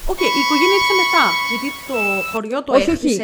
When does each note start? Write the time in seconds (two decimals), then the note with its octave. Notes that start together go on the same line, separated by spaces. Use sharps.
0.19 B5 C#6
1.94 E6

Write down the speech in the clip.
Οκ, η οικογένεια ήρθε μετά. Γιατί το χωριό το όχι, έχτισε.